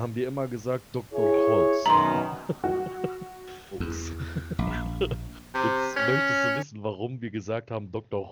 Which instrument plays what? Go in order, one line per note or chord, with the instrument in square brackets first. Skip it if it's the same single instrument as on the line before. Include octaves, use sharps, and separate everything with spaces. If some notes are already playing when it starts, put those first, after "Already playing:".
[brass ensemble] E4 G#4 C#5
[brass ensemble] F#2 B2 D#3 [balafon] A#5 C6
[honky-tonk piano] F#4
[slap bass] E2
A#1
[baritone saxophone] C3
C#4